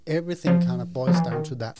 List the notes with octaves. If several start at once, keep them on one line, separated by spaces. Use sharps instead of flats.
F3
F3
E3
D#3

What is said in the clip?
Everything kind of boils down to that.